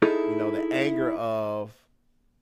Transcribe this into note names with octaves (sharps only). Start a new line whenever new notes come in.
D#4 E4 G#4 A4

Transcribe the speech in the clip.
you know, the anger of